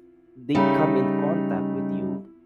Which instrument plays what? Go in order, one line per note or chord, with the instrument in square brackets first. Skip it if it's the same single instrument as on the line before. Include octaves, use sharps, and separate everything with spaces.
[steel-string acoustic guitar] C#3 G3 A3 D#4